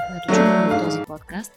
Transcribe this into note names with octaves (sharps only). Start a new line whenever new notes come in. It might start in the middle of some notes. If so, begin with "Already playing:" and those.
Already playing: F5
F#3 A3 D4
G#2 F5